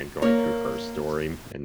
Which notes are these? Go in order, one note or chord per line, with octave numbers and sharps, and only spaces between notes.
A#3 A#4 C#5